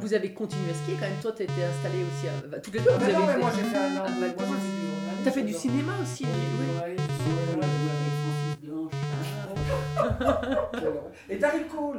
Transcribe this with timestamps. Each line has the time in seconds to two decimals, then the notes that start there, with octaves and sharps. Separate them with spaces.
0.52 D3
1.48 C#3
2.78 B2
2.89 B2
2.99 G3
3.10 F#3
3.42 E3
3.54 G3
3.64 A#3
3.75 C#4
4.07 B3
4.39 G3
5.68 B2
6.24 D3
6.34 C#3
6.98 D3
7.09 C#3
7.20 B2
7.26 D3
7.30 C#3
7.62 D3
8.92 C#3
9.03 D3
9.13 C#3
9.56 D3